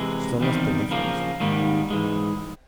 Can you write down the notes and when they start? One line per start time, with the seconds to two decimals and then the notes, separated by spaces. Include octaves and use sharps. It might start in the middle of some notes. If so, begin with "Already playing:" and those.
Already playing: C3 E3 G#3
0.41 E2 C3 D#3 G3 C4
0.91 C#3 F3 A#3
1.40 G#2 D#3 G3 A#3
1.90 G#2 E3 G#3